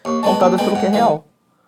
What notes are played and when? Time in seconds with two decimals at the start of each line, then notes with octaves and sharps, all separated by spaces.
0.05 D#2 C#6
0.23 D#3 G#3 B3 A5
0.41 D#2 G5
0.58 D#3 G#3 B3 G5
0.75 G#2 F#5
0.93 E3 G#3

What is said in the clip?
pautadas pelo que é real.